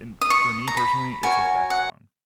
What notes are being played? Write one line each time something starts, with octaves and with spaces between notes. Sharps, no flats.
D#6
C#6
A#5
B5
F#4 A#4 C#5 G#5
F#5